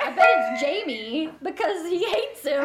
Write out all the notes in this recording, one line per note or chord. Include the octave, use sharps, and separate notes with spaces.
E5 F#5 F6 B6 D#7